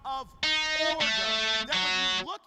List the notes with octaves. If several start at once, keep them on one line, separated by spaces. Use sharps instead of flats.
D#4
A3
F#3